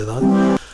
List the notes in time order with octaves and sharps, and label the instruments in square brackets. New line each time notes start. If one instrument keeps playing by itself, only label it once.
[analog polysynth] E3 G3 C4 G4